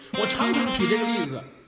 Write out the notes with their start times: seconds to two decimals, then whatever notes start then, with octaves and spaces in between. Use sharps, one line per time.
0.14 C4
0.41 A#3
0.53 A#3
0.66 C4
0.80 A#3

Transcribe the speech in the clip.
我常常举这个例子。